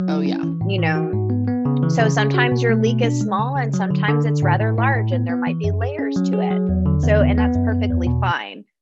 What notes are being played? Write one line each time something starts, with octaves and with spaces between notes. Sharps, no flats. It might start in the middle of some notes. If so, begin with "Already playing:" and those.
Already playing: F#3
E4
C#4
E3
A2
E3
F#4
G#2
B3
B3
C#3
E3
C#3
C#3
F#4
B2
A3
B2
D4
G#3
C#3
C#3
F#3
D3
D3
D3
A2
A2
A2
A2
B3
B3
E3
F#2
G#4
C#4
F#3
G#4
F#3
E2
D3
E2
B3
B3
F#2
B3
E2
B2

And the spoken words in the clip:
Oh, yeah. You know, so sometimes your leak is small and sometimes it's rather large and there might be layers to it. So, and that's perfectly fine.